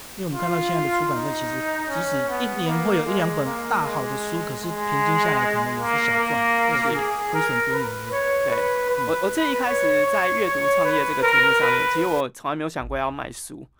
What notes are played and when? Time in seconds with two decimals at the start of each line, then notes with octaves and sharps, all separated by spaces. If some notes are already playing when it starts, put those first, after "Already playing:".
0.34 F4
1.12 D#4
1.89 C#4
2.29 B3
2.68 A#3
3.06 G#3
3.45 A#3
3.84 G#3
4.62 G#3
5.78 A#3
6.17 A#3
6.95 G#4
7.34 A#4
7.73 B4
8.12 C#5
8.50 B4
8.90 B4
9.67 C#5
10.06 C#5
10.45 C#5
10.84 B4
11.23 A#4
11.62 B4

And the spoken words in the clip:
因为我们看到现在的出版社，其实即使一年会有一两本大好的书，可是平均下来可能也是小赚或者是是亏损边缘而已。对嗯。我，我这一开始在阅读创业这个题目上面，其实我从来没有想过要卖书。